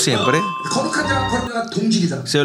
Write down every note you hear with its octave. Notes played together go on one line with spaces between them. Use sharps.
C6 D6 E7
B1 G2 A#5